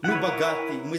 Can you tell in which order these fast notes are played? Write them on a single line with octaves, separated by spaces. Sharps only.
F#5 E4 B4 C#5 A#4